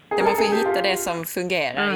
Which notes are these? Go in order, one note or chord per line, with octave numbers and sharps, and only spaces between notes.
G#4
A#4
A4
G#4
G4
F4